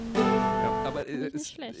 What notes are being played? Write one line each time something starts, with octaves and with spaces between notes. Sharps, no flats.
B2 E3 G3 A3 B3 A4